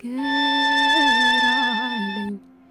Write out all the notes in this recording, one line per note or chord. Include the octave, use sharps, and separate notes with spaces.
A5 A6